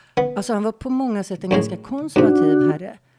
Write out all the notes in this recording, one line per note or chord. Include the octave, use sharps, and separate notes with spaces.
B3
F#2 A2 G#3
G#2 C3 D4 F#4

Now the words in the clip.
Alltså han var på många sätt en ganska konservativ herre.